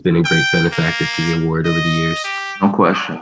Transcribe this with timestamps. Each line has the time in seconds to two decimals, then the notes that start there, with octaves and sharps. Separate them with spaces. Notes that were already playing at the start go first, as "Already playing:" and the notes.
0.25 G5
0.73 A#3
1.65 D#5
2.24 G4